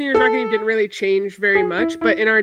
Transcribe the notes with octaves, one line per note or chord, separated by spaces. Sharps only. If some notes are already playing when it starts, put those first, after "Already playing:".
A4
G#4
E4
E4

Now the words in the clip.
New Year's Rockin' Eve didn't really change very much, but in our